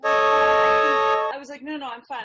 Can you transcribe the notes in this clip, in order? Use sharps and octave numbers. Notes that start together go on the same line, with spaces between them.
A4 C#5 D#5